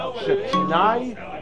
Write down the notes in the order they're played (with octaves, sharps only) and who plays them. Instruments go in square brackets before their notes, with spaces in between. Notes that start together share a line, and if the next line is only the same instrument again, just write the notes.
[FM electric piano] F#3 D#4 [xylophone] C#6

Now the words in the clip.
shetnai